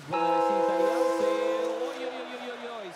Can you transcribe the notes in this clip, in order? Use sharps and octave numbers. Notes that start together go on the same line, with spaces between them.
E4 B4 C5 G#5 A#5 E6